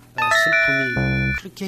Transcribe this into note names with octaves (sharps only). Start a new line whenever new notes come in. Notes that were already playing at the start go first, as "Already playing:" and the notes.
A5 D#6
E5 A6 A#6
F#6 D7
C2